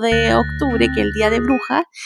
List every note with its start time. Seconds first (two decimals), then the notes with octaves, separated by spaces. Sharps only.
0.12 D2 F#6 A6 A#6
0.70 C4
1.19 G#4
1.50 D#7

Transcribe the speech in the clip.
de octubre, que es el día de brujas,